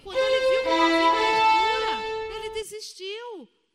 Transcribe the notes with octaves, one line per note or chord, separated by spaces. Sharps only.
C5
E4
A4